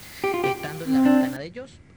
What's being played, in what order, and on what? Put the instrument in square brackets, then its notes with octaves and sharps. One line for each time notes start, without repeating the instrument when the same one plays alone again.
[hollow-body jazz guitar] G4
F4
G4
[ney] C4
[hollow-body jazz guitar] D4